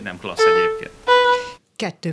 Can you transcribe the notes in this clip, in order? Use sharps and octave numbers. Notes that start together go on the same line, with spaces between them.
A4
B4